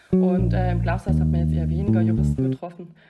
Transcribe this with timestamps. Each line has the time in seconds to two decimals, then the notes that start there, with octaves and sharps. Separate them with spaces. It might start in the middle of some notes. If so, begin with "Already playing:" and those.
0.13 F#3
0.39 A#1
1.08 D#2
1.88 A2
2.17 D2
2.38 C3